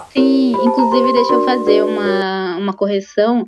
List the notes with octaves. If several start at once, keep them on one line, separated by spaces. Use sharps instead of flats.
E4 G4 A#4 C#5
G4 C5 B5
A5
A#5
G4 C5 C6
C6
B5
D4 F#4 A#4 D5 C6
D4 F#4 B4 D5
F#4 A#4 C#5